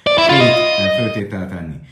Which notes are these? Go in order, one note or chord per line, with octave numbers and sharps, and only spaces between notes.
D5
E4
F4
D#5